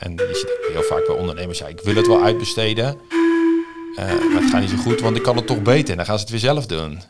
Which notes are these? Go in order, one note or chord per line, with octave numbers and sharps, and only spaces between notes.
B4
G4
B4
A4
A4
E4
F4
E4
F4
E4
D4
C4
B3
B3
A4
G4
G4
E4
D4
C4